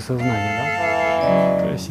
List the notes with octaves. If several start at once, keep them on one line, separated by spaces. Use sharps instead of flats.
A4 F5
E3
C#3 F#3 D5 D#5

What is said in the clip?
сознания, да? То есть